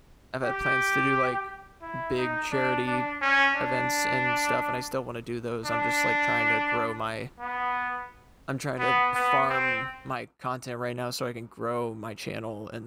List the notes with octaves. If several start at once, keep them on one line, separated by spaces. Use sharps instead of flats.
G4
E4
D#4
D4
D4
C#4
D4
D4
B3
B3
B3
C4